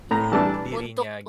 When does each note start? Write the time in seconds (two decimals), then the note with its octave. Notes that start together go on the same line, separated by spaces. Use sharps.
0.11 A2 A#5
0.32 E3 G3 D4 A5